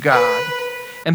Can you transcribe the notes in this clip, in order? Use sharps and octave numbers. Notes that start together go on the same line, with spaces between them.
B4